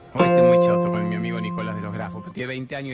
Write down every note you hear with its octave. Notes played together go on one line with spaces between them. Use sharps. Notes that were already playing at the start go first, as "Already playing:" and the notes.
F3 C5